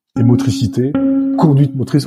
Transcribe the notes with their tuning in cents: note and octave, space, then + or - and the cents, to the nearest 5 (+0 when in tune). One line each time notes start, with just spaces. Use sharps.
C#4 -35
C#4 -40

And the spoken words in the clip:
et motricité, conduite motrice.